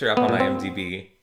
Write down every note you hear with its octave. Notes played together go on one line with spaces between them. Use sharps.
B3
A#2
C4